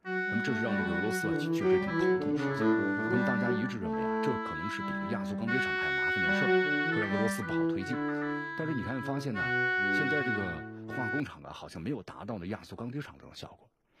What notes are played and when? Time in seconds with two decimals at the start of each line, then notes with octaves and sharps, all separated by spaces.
0.06 F#3 F#4
0.25 G3
0.45 A3
0.64 G3
0.79 A3
0.83 G3
1.03 F#3
1.22 E3
1.33 D3
1.42 E3
1.60 F#3 G4
1.81 G3
1.87 E3 E4
2.00 F#3
2.19 D3
2.33 D3
2.38 C#3 D4
2.50 E4
2.57 A2 D4
2.77 G2
2.97 A2
3.08 F#3
3.16 G3
3.36 G3
3.47 F#3
3.55 G3
3.74 A3
3.93 E4
4.70 G3
5.48 F#4
6.26 G3
6.45 F#3
6.64 D3
6.83 E3
6.92 A4
7.03 G3 G4
7.23 G4
7.42 E3 B4
7.80 D3 F#4
7.94 E4
8.09 D4
8.22 E4
8.58 B2
8.96 C#3
9.36 B2 F#4
9.74 G2
10.13 A2
10.90 F#4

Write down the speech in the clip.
那么这是让这个俄罗斯啊确实挺头疼的事情。那么大家一致认为啊，这可能是比这亚速钢铁厂还要麻烦件事儿，会让俄罗斯不好推进。但是你看发现呢，现在这个化工厂啊，好像没有达到那亚速钢铁厂这种效果。